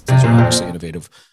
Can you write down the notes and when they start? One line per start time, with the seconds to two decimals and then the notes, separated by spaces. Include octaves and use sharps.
0.08 C3
0.24 A#2
0.38 F2